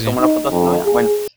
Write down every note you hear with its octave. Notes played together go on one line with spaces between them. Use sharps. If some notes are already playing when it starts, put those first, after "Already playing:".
D#4
F2
G#4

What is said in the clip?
sí. tomó la foto a su novia. Bueno,